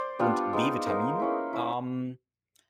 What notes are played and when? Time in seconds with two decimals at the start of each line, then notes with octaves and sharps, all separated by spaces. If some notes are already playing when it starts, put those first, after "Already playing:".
Already playing: C5 D5
0.19 G3 B3 D4 F4
0.53 G#3 B3 D#4
0.86 G#3 B3 D#4 A#4 C5
1.20 A#3 C#4 E4
1.53 A#3 C#4 E4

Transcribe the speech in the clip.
und B-Vitamin. Ähm,